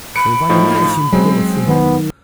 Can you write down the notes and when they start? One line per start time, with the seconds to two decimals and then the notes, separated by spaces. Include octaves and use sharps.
0.16 B5 C#7 D7
0.49 A2 F3 D#4
1.13 F#3 G#3 C4
1.68 D#3 B3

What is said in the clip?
我们发现耐心不够的父母呢，